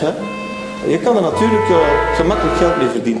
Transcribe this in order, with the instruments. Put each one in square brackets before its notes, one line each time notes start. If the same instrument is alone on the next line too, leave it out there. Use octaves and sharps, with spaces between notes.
[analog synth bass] G#3 [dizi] C5
[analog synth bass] G2 [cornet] A4 [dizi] B4
[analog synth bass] A#1 [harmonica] E4 A#4 B5
[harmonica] F3 E6 [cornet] A3 [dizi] F#5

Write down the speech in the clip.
Hè? Je kan er natuurlijk uh, gemakkelijk geld mee verdienen.